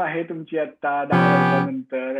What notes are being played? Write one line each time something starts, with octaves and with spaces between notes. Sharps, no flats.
C3 F3 B3 C#4 G4